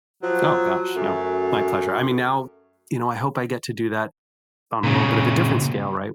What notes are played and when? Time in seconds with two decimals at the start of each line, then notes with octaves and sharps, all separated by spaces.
0.23 F3 F#3
0.96 F#2 A3
4.83 A#2 C#3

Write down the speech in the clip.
Oh gosh, no. My pleasure. I mean now, you know, I hope I get to do that on a little bit of a different scale, right?